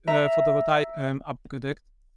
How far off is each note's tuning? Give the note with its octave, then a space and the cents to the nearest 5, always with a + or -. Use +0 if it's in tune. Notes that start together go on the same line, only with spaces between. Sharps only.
E5 +0 A#5 +0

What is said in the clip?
äh, Photovoltaik ähm, abgedeckt.